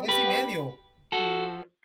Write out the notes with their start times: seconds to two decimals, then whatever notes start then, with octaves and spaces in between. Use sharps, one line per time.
0.08 G4 B4
1.12 F#4 A4